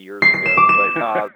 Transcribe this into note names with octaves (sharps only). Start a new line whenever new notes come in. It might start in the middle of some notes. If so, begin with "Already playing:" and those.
C7
C7
E7
D6
E7